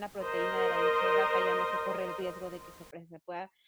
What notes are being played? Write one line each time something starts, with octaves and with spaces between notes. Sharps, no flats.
A#4 C5 D#5